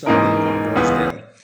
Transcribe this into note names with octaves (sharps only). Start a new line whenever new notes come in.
G#2 E3 A#3 D#4 A#4
C#2 C#3 E3 B3